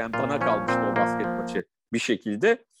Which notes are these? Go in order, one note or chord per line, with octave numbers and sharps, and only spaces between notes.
A#2 F4
F3 C#4
A#2 C4
F3 A#3
F3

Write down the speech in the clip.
Yani bana kalmıştı o basket maçı bir şekilde.